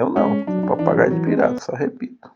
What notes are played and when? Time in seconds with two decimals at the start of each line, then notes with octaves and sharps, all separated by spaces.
0.16 G#3 C#4
0.47 F#3 D4
0.63 D4
0.79 E3 D4
0.95 F#3
1.10 E3 F#3
1.27 G#3
1.42 B3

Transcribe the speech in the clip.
Eu não. O papagaio de pirata, só repito.